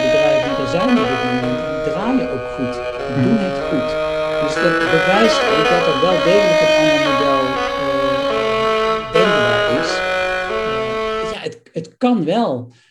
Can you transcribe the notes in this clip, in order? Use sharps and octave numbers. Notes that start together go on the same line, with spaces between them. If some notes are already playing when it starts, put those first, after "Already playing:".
Already playing: D#4
B3
C#4
C#4
B3
A3
B3
D#3
C#3
B2
B2
C#3
D#3
E3
E3
F#3
E4
D#4
C#4
B3
A3
B3
C#4
D#4
C#4
D#4
C#4
B3
C#4
A3
A3
G#3
D#3
E3
F#3
A3